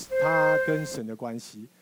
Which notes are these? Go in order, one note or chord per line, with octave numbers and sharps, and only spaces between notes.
C5